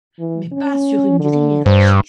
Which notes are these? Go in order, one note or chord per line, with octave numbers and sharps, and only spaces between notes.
E3
C#4
D3
G2 C5